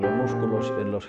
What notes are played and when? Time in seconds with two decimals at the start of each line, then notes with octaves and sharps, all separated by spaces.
0.03 A#1 G4
0.30 A#2
0.57 C4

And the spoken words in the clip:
los músculos en los